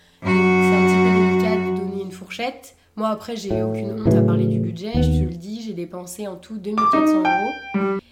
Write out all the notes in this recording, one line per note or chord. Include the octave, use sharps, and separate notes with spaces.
F#2 F#4
A2
A2 C#3 E3 F#3
D#2 B3
D6
D#4
G5
G3